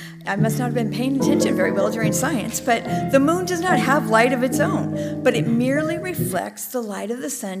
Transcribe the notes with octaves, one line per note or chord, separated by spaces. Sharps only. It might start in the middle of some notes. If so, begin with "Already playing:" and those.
Already playing: E3
D2 D3 F#3 A3
G#2 F3 A3 B4
C#5
B4
C#5
E2 C#3 F3 C5
F2 C3 E3 G#3 F5
G#2 E3 A3 F#5
G2 D#3 G#3
D5
D2 C3 E3
D#5
B2 F#3